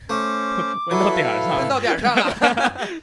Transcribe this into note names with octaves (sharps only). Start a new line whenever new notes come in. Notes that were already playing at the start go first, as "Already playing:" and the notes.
A3 C#4 C5 D6
F#3 E4 A4 B4
F5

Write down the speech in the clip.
问到点儿上了，问到点儿上了。